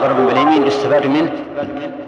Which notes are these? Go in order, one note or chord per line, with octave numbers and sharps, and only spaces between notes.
G4
A#4
C6
G5
G#4